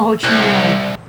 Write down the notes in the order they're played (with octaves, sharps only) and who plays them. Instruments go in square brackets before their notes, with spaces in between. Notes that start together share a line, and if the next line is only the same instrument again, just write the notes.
[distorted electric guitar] C2